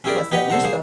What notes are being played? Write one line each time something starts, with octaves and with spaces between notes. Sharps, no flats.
C#4 E4 G4 G#4 A#4 D5
E4
D#4 G4 B4 D#5 F#5 A#5
C2 D3 A4 C5 F#5 A#5
A#3 G#4 C5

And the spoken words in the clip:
mas ela não está